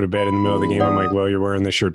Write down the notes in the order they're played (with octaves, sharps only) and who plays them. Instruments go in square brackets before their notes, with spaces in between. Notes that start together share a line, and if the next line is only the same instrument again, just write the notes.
[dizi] B5
[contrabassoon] E2
[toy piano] D5 F#5 [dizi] D#6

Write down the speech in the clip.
to bed in the middle of the game, I'm like, well, you're wearing this shirt